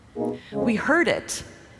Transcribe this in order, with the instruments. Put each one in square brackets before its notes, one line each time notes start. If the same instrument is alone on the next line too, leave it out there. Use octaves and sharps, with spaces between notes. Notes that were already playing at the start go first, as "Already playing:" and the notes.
[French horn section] B2 A#3 D#4 G#4
F2 C#3 G#3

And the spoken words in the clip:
We heard it